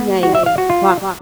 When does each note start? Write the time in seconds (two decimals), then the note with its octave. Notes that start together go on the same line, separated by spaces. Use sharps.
0.23 F#4
0.35 E5
0.46 F5
0.58 F#4
0.70 F4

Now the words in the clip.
ngày, hoặc